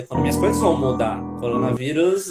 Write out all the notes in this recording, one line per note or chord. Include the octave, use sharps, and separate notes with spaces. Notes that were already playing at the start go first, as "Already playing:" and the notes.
E1 E2 B2 A#3 D4 A#5
B5
C#6
D6
A#2 G3 A#3 D4 C#6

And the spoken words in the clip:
economia, as coisas vão mudar. Coronavírus